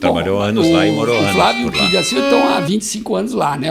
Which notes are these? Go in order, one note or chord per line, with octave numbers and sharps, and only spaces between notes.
C5
G4 D6
C6 E6
C#4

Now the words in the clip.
Trabalhou Bom, anos o, lá e morou o anos Flávio por e o. Kid e a Silvia estão há 25 anos lá, né?